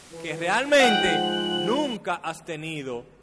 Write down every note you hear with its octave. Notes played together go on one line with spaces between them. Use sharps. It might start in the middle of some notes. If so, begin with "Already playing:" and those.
E3 B4
G#2 F3 G#3 F#5 G5 F#7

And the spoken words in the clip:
que realmente nunca has tenido